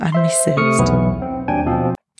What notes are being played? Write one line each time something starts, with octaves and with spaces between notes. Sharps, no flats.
C5 E5 C6
C3 A3 C#6 D#6 F6 C#7
B1 E2 E3 F#3 B3 E4
C4
D#2 F#3 D4 G5 G#5
B2 F3 C4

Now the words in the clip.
an mich selbst.